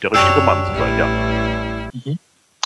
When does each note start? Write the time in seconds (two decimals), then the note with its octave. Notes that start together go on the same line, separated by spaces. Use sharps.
0.14 F#2 D4 G4 C#5 E6
0.74 A1 G3 E4